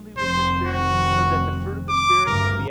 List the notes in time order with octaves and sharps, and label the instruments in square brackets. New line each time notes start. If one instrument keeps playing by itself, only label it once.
[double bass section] F1 D#3 C4 [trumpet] C5
[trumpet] F#4
D6
[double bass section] G#1 D2 G2 [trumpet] A#4